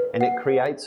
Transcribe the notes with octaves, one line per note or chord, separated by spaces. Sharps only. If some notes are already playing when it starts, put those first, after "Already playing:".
Already playing: B4
F#5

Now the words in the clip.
and it creates